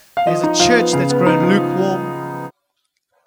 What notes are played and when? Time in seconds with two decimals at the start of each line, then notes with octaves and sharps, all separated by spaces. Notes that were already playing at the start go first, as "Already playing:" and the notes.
0.17 F5
0.27 F3 D#5
0.43 D#4
0.60 F3 F5
0.76 B3
0.93 C#3
1.10 B3
1.26 D#4
1.43 F3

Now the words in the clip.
there's a church that's grown lukewarm,